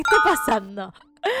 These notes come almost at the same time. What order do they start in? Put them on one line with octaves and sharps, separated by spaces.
F6 A5 F#6 D#6